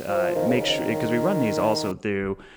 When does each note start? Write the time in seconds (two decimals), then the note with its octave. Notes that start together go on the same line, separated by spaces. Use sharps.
0.09 F3
0.22 F3
0.35 D#3
0.48 C#3
0.61 D#3